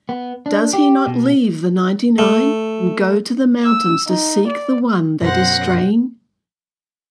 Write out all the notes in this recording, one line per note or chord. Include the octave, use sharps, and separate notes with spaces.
B3
D4
G4
B2
A3
E6
D#4
D5
F#2 B2 C5 F#5 A#6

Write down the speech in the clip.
does he not leave the ninety nine and go to the mountains to seek the one that is straying?